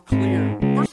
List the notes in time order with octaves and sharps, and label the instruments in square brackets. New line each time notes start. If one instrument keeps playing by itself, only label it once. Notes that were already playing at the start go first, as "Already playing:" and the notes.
[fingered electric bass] G#2 C4
C#3 G#3